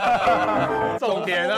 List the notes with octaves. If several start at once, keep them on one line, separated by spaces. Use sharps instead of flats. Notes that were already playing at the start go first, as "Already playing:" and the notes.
D7
G#2 C6 B6 C7
F5 D6
C2 C#3 C4 D#4
A4 G5 A#5
A1 A2 C5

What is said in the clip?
重点啊！